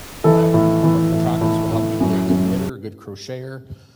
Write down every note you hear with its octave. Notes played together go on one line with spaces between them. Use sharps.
E3 A4
A2
E3
A2
A2
A2
F#2
F#2